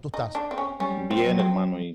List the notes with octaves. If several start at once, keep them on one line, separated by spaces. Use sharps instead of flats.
D#4
D4
C4
C#4
G3 C#4
C4
F#3
C4